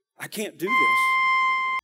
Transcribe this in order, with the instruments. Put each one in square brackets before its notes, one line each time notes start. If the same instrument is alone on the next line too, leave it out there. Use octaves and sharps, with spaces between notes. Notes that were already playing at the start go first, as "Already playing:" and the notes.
[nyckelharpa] C6